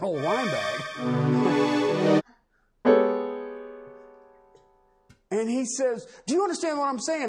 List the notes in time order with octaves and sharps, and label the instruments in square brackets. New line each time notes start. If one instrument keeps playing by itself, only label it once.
[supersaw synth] D#5 C#6 D6 G6 A6
B2 D3 B3
D4 G#4 B4 A5 C#6
D#3 G3 D#4 F#4 D5 D#5
[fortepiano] G#3 B3 G4 A4 C#5